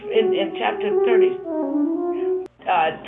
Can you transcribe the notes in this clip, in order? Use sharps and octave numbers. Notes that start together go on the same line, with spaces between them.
G#4
G4
F#4
E4
F#4
G#4
G4
G#4
F#4
G4
F#4
E4
D#4
C#4
D4
E4
F4
F#4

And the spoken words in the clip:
in, in chapter 30, uh,